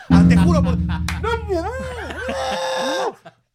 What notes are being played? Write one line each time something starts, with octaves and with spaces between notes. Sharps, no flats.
D#1 B1 F2 C4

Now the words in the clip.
Ah, te juro. por- No puedo.